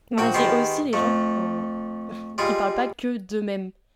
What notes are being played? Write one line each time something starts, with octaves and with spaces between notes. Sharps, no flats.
A#1 F#4 G5
D#3 G#3 B3 G4 G5 C6
F2 A3
G3 G#3 F4